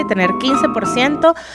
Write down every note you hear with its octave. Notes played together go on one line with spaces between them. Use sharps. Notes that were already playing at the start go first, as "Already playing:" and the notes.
Already playing: E3 G#3 C6 E6
B3 C#6
E6
A2 D#6
E3 E6